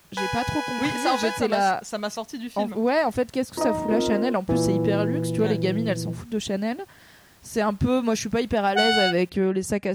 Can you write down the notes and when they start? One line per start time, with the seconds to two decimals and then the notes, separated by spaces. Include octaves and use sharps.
0.17 B4 G#5
3.57 D#4 D#5
3.89 C4 F4 A#4
4.49 A#2 E3
8.75 F#5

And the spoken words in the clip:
J'ai pas trop compris. oui, ça, en fait, ça m'a, sorti du en- film. ouais, en fait, qu'est-ce que ça fout là, Chanel? En plus, c'est hyper luxe. Tu vois, Ouais. les gamines, elles s'en foutent de Chanel. C'est un peu, moi, je suis pas hyper à l'aise avec euh, les sacs à